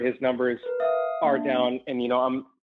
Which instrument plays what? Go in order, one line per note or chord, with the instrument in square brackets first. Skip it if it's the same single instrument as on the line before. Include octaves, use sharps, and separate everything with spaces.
[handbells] A#4 B4
[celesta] E5 [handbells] F5 D#6
[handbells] A#3 D4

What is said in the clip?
His numbers are down, and you know, I'm,